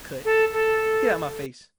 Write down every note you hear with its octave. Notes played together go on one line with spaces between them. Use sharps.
A4
A4